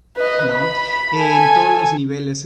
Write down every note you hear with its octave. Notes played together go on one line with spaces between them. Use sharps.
B4 D#5
B5
A4 G#5